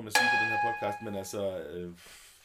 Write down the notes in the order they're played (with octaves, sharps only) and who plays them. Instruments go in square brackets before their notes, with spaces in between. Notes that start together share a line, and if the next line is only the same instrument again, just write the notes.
[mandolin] G#5